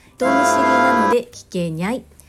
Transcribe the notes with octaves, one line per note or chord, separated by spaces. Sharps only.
G2 F3 A3 E4 F5
F5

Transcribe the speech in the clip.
人見知りなので聞けにゃい